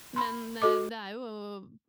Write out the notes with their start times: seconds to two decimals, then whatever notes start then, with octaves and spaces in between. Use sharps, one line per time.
0.16 B5 C6
0.62 F#4 A4 D#5 D6